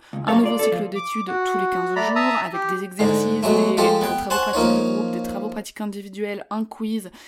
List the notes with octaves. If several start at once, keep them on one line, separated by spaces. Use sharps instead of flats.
C#2
F#2 G4 A#4 C#5 F5 A5
F4 D5
A4 D5
F3
D6
F#4
A3 D5 A#5 B5
E5 A5 A#5 D#6 E6
G4
G#2 D3 G#3
B2 F#3 G#3 A3
F3 G#3 G4 A4 C5
B3 G5
C5 F#5 G#5 A5 C6 C#6
F3 A#3 D#4 C#5